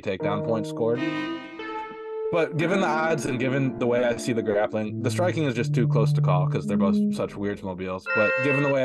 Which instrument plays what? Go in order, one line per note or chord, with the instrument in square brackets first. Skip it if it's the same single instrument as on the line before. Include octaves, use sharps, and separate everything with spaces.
[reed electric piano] D#3 D#4 A#4
[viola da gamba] C4 D#4 E4
[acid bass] A4
[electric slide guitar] A3 A#3 D4 F4
[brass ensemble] A2
D3
G#3
G1
[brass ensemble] A4 C5 [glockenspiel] F6 A#6 [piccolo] E7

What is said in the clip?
takedown points scored. But given the odds and given the way I see the grappling, the striking is just too close to call because they're both such weird mobiles. But given the way